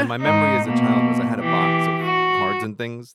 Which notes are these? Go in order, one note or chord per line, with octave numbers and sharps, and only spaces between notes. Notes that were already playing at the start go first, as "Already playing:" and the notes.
G#2 D#4
B2 A#3
E3 G4
F#4